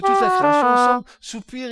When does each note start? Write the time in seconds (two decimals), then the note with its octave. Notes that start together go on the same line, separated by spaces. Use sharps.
0.04 G4
0.23 F#4
0.43 D4
0.63 B3